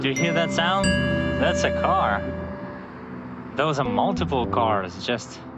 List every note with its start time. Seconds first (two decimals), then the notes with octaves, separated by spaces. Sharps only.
0.16 G3 D5 C7
0.84 E2 G#6 F7 F#7
3.85 B3
4.18 F2
4.43 G2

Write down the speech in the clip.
Do you hear that sound? That's a car. Those are multiple cars just